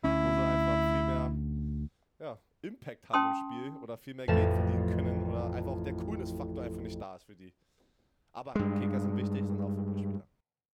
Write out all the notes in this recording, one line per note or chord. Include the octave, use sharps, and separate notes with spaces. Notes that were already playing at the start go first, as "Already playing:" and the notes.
D2 C#4 E4
C#4 G5 A5 C6 D#6
A1 F2 A2 F3 A3 E7
G2 G#3